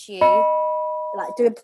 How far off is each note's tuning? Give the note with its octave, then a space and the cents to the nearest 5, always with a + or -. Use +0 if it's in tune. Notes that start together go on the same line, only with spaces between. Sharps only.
D#5 -10 B5 -20